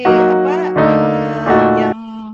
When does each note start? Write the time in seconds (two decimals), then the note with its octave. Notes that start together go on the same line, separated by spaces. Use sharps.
0.05 F#3 A#3 D#4 F#4
0.76 D3 A3 D#4
1.46 A#2 A3 D#4 F#4